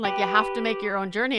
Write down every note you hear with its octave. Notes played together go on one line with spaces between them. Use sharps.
G4 B4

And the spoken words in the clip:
Like, you have to make your own journey.